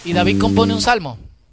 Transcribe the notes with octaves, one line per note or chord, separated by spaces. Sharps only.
G2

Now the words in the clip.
Y David compone un salmo,